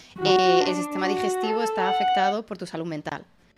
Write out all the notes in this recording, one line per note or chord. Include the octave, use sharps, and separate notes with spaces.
F#4
D4
F#4
A4
F#5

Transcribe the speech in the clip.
eh, el sistema digestivo está afectado por tu salud mental.